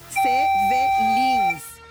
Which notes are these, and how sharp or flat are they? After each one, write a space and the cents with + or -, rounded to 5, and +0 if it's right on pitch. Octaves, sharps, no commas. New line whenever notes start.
G5 -10